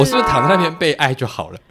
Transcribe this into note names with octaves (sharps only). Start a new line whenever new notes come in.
D#4 F#4 A4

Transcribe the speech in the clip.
我是不是躺在那边被爱就好了？